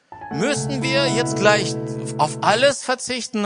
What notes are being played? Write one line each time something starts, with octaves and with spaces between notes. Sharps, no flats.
A5
G#5
A3 F#5
C#2
E4
E5
B2 F#5
A3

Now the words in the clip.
Müssen wir jetzt gleich auf alles verzichten?